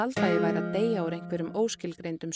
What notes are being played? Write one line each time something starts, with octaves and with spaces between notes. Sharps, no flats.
F3 G#3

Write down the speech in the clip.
halda að ég væri að deyja úr einhverjum óskilgreindum